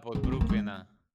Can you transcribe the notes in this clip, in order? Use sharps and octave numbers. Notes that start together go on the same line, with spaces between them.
C#3
C4
D3
A#3
G#3